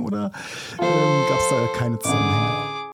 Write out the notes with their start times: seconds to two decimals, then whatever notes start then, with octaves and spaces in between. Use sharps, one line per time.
0.79 F3 F4 A4 C5
2.05 A1 D3 G#4 D6